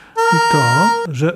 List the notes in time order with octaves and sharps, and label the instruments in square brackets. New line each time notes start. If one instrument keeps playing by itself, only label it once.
[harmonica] A#4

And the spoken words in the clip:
i to, że